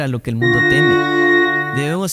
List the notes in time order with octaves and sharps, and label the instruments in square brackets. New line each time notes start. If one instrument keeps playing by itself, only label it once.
[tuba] D3 [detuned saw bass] F4 [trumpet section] F#4 [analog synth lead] A#6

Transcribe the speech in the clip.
a lo que el mundo teme. Debemos